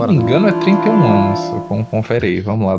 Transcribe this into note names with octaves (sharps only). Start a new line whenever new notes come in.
E3 F3 G3 D4 E4 F4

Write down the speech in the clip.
Se eu não me engano né? é 31 anos, confere aí, vamos lá.